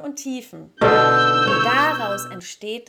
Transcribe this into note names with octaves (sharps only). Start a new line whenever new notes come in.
B2 D3 A4 E6 G6
C#5